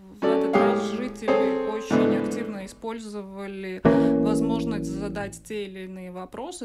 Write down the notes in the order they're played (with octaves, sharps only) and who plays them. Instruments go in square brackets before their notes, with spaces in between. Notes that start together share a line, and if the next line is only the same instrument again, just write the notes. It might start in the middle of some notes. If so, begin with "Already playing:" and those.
[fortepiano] C#4 F#4 A4 D5
A2 G#3 G4 G#4 C#5 F5
C4 G#4 A4 C5 C#5
G#2 D3 E3 A3 B3
[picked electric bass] A1 E3 A#3 C#4